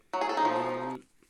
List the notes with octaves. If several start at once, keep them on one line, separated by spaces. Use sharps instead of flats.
F#3
G#4
A4
D#4
F3